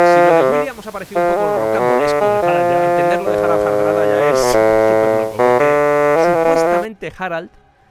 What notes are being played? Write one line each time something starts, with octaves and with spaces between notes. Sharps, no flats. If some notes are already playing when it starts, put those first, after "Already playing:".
Already playing: F3
E3
C3
D3
F3
G#3
A2
B2
D3
G#3
F3
G#2
D3
C3
B2
A2
B2
D3
E3
F3
E3
E3
E3
F3